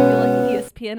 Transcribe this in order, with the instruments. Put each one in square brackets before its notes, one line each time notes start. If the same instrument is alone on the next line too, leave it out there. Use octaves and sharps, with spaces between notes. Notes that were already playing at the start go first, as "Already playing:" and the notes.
Already playing: [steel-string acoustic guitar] B2 G#3 B3 C#4